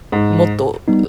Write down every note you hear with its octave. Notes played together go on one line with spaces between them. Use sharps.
G#2
G3 B3 D#4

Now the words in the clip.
もっと